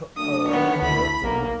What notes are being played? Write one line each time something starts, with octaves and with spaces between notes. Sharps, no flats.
F#3 A3 D4 D#6
D#3 B3 C#5
D2 A3 E4 B5
B1 D3 A#3 A#5